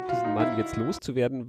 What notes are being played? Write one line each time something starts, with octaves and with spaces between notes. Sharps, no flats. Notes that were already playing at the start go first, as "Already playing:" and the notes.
Already playing: F#4
F4
D#4
E4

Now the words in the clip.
diesen Mann jetzt loszuwerden.